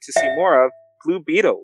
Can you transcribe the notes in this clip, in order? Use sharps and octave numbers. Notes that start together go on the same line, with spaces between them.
E5